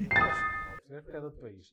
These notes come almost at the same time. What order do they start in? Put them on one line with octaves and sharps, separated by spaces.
C7 A6 D#6